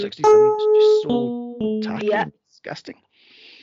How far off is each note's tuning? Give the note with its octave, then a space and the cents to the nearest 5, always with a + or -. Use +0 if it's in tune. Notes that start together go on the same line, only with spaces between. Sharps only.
G#4 +45
B3 -45
A3 -35